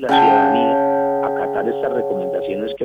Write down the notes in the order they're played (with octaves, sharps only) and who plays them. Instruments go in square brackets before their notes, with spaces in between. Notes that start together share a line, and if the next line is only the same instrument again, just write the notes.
[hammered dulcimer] C#3 F#5 G5 A5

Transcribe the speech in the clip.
la ciudadanía acatar estas recomendaciones que